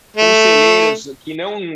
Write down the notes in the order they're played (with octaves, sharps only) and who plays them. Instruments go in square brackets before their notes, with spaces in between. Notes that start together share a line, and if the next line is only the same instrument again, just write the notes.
[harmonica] A3